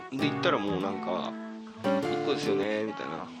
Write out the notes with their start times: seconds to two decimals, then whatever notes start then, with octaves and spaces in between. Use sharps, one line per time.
0.19 A#2 C#3 G#3 G4 D#5
0.67 E2
0.80 A3
1.84 G3 C#4 D4
2.02 D3 F4 F5
2.43 C4 G4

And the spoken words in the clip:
うんで言ったらもうなんか「1個ですよね」みたいな。